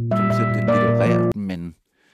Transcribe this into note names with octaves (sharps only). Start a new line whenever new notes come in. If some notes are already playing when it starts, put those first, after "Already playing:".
Already playing: A#2
G3 E5
A#2 E5
A#2
A#3 D5
A#2
F3